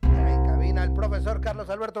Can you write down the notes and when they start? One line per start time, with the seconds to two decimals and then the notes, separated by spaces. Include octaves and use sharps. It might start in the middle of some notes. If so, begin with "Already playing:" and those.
0.03 C2 C4